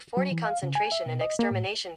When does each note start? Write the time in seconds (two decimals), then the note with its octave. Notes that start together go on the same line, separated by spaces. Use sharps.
0.17 F#3
0.31 E3
0.45 F5
0.63 C#3
0.75 G#5
0.92 E5
1.06 B2
1.21 D#5
1.39 A#3
1.51 A2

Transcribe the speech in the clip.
40 concentration and extermination